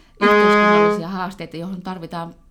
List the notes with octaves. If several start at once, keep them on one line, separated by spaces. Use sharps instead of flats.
G#3